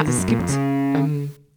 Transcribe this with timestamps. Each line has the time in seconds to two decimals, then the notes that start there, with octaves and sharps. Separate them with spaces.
0.08 B2
0.18 F#2
0.28 A#2
0.38 F2
0.49 C#3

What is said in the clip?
Weil es gibt ähm,